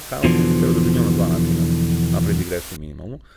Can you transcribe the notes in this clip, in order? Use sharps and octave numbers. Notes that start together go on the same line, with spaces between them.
E2 B2 D3 E3 F3